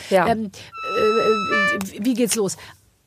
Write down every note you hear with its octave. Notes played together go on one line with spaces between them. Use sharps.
E6
D5